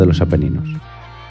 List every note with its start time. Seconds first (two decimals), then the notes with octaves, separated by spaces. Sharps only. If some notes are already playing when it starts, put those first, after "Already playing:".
Already playing: D#3
0.12 F2 C#3